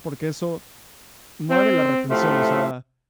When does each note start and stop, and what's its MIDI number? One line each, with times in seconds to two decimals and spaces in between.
1.49 2.00 60
2.10 2.67 45
2.10 2.67 48
2.10 2.67 53
2.10 2.67 57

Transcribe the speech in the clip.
porque eso mueve la retención, o sea,